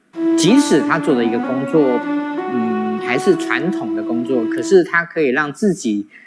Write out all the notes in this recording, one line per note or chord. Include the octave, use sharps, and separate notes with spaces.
E4
D4
D4
B3
C#4
D4
D4
F#4
F#4
E4
E4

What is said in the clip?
即使他做的一个工作，嗯，还是传统的工作，可是他可以让自己